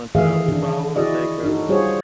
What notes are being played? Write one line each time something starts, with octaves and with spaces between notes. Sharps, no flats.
D#3 E3 A3 G#4 E5 F5
C#3 D4
E4 F#4 G#4 D5 D#5
D4 D#4 F#4
G3 F4 F#4 G#4 C5 C#5